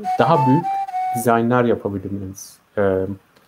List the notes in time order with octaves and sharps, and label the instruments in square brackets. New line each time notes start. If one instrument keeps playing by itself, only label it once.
[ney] F#5
G5
A5
G5
G5
F#5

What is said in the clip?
daha büyük dizaynlar yapabilmeniz, e,